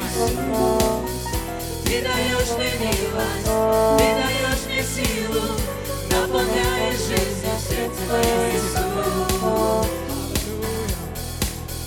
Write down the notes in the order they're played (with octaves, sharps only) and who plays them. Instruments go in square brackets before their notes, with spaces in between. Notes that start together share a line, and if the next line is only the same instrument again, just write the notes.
[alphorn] A#3 [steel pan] F#4
[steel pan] F5
[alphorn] A3
[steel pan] F#4
D#5
A#5
A#5
F5
A#4
F#4
[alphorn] A3 [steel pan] A5
[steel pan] A5
[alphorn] A#3
[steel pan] D#5
[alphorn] A3 [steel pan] A#5
[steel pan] A4
[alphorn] A3
[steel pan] A#5
[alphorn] A3 [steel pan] D#5
[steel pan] D#5
C#4
A#4
C#5
C#5
A4
C#5
A4
C#5
C#5
C#5
[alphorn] F#3 [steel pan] F#4
[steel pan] F#4
[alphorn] A3
[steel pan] F#4
[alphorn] A3 [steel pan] C5
[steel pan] A4
[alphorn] F#3
[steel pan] C5
[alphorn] A3 [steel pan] C#5
[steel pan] C#5
[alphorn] A#3
[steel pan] C#6
[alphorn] A#3 [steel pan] D#5
[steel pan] A5
A4
F#5
D#5
F#5
[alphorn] A3 [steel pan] F#5
[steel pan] C5
C5
C#4
D#5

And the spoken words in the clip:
Иисус. Ты даешь мне милость, Ты даешь мне силу, наполняешь жизнью сердце мое, Иисус.